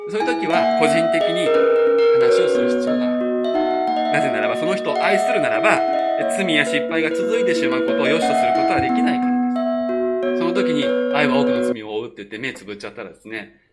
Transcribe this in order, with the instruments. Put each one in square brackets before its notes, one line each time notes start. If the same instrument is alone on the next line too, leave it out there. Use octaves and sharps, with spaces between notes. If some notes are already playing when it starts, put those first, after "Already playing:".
Already playing: [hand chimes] G#4
E4 G#5
E5
A#3 F#5
C#4 E5
G#4 D#5
A#4
C#4 B4
A#4
C#4
A#4
F#4 B4
C#5
B4
B3 C#5
B3 D#5
F#4
E5
D#4 F#5
F#5
A#3 F#5
D#5
E5
F#4 D#5
D#5
A#3
D#5
G#4 E5
F#5
E5
D#5
G#4
E5
E4 F#5
E5
F#5
C#4
D#5
E5
A#3 C#5
E5
A#3
B4
E4
B4
A#3
B4
E4
B4
A#3 C#5
D#5
C#4 F#5
E5
F#5
E4 F#5
B3
B3
B3 E5
F#4
B3 C#5
B3 B4
C#5
B3 B4
C#5
B3
B4
C#5
F#4 B4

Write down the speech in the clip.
そういう時は個人的に話をする必要がある。なぜならば、その人を愛するならば、罪や失敗が続いてしまうことを良しとすることはできないからです。その時に愛は多くの罪を負うって言って目つぶっちゃったらですね、